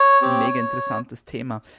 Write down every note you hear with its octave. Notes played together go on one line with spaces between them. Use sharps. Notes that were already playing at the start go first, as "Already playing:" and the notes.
Already playing: C#5
C4 G4